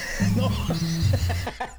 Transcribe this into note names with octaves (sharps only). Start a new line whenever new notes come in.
G#2 F3 G3 G#3
D#1 G#3
E3
E3
F#2 A#2
F2